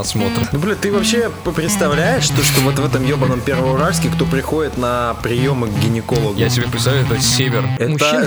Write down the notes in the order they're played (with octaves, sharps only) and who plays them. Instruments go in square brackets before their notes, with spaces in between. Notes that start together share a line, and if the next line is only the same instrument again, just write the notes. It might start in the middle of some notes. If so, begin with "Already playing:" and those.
[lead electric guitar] A#3
A3
G#3
G3
F#3
E3
E3
D3
C#3
D3
C#3
C3
C#3
C3
B2
C#3
D3
C#3
E3
D3
E3
E3
D3
C#3
C#3
C3
B2
B2
A#2
B2
C3
C#3
C3
A#2
B2
C#3
C3